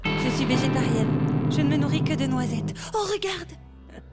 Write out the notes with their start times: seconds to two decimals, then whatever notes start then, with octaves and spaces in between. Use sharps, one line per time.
0.05 G#2 D#3 G3 A4
0.52 B2 D3 C4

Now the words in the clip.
Je suis végétarienne. Je ne me nourris que de noisettes. Oh, regarde